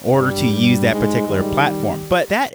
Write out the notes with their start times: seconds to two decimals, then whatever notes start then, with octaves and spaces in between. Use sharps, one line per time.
0.14 G2 G3
0.52 G2 G3
0.90 G#2 G#3
1.28 D#3 G3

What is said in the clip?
order to use that particular platform. But that